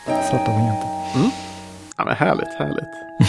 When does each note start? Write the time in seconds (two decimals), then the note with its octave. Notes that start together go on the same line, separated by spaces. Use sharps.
0.06 F#2 D#4 G5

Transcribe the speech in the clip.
svarta tangenter. Ja, men härligt, härligt.